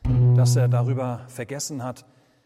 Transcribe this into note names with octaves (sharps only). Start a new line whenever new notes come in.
C3
B2